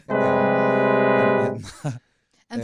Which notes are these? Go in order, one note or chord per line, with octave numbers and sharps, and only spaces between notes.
C3 G3 G#3 B4